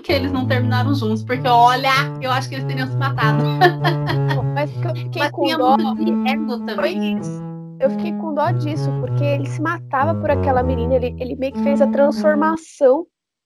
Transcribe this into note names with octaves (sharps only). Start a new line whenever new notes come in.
F#2
A2
D3
D3
B2
C#3
B2
D3
D3
C#3
C#3
B2
A3
A3
A3
G#3
E3
G#3
B2
C#3
B2
G#2
F#2
E2
A3
G#3